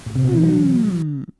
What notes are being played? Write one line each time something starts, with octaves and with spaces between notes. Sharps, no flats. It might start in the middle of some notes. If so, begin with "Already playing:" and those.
A2
C3
B2
E3
F#3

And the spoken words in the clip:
Hmm.